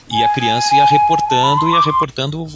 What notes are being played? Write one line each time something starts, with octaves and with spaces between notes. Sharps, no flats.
G#5
A5
B5
C6
D6
C6